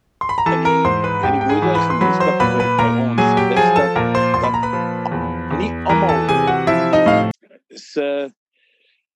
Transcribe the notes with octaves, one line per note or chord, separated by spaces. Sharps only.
C6
B5
A#5
E3 A4 A5
A#4 A#5
G#2 C5 C6
B4 B5
G#2 G4 G5
G5
G#4 G#5
E3
B4 B5
C6
F#3 B4 B5
C5 C6
A#2 B4 B5
B4 B5
A#2 A#4 A#5
F#3 G#4 G#5
G4 G5
F3 G#4 G#5
A4 A5
A#2 A#4 A#5
C5 C6
A#2 C6
B5
A#5
B4 B5
F3
E2
E2
E3 A#4 A#5
A4 A5
C3 G#4 G#5
F#4 F#5
F3 E4 E5
D#4 D#5
A2 F5